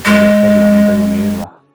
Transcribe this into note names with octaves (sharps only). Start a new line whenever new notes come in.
G#3